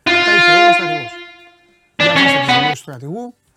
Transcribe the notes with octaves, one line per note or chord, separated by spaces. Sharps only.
F4
D4
C#4
B3